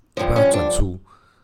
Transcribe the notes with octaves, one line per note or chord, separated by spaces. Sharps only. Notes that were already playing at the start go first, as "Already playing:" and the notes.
G2 D3 F3
C#4
D4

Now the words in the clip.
也没办法转出。